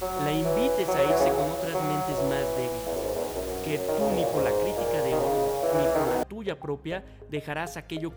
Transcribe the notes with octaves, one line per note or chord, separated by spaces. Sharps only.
F#3
E3
F#3
F#3
E3
C#3
F#3
E3
E2
F#2
G#2
E2
F#2
D#3
C#3
B2
A#2
G#2
A#2
D#3
C#3
E3
E3
E3
D#3
B2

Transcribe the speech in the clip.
la invites a irse con otras mentes más débiles. Que tú ni por la crítica de otros, ni por la tuya propia, dejarás aquello